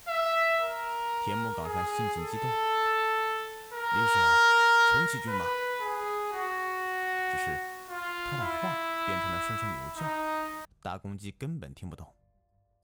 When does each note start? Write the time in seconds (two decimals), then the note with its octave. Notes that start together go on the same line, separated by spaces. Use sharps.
0.08 E5
0.61 A#4
1.65 G#4
2.17 A4
3.73 A#4
5.28 B4
5.81 G#4
6.33 F#4
7.90 F4
8.41 E4
9.97 D#4